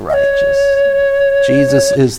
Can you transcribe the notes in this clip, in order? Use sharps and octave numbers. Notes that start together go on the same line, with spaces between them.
D#5
C#5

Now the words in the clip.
righteous. Jesus is